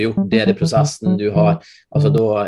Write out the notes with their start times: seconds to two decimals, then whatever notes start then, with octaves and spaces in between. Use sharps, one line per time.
0.17 G3
0.32 A3
0.46 G3
0.62 E3
0.77 D3
1.06 F#3
1.36 E3
1.96 D3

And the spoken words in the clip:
gjort DD-prosessen. du har, altså Da